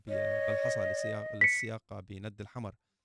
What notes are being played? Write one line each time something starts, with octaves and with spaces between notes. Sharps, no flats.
C#5 D#5
B6 C#7